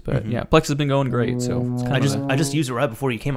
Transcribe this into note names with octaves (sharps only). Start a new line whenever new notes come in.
B2
C#3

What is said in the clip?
But Mhm. yeah, Plex has been going great. So it's I kind of just I just used it right before you came.